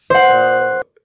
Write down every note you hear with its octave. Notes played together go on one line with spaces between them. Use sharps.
C5 F#5